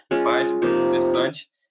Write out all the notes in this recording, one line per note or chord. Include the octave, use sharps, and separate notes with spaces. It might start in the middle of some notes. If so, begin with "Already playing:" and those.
G#3 C#4 F4
C3 F3 A#3 D#4
E4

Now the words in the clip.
faz, muito interessante